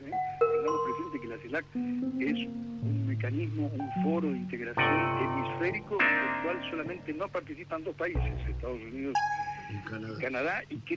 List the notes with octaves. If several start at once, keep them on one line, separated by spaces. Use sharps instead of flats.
F#5
A#4
C6
B3
C4
A#3
A2
G5
F#3
G1 C3 A3 D5 D#5 F#5
A#3 C4 D4 D#4 E5
B1
G#5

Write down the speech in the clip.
¿eh? tengamos presente que la CELAC es un mecanismo, un foro de integración hemisférico del cual solamente no participan dos países, Estados Unidos y Canadá. y que